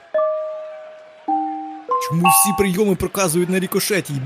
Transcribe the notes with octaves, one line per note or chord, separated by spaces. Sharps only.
D#5 D6
D#4 G5
B4 C6
G5 A5 C#6 E7 F7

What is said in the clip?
Чому всі прийоми показують на Рікошеті?